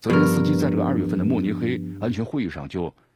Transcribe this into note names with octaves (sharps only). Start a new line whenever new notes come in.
G2 F3 B3 A#4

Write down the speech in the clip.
泽连斯基在这个二月份的慕尼黑安全会议上就。